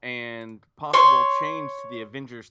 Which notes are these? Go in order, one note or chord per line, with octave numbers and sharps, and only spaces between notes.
C#5 C6